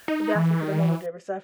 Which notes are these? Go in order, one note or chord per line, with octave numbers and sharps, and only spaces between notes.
D#4
E3
D#3
E3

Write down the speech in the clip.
Og det er sikkert en overdrivelse,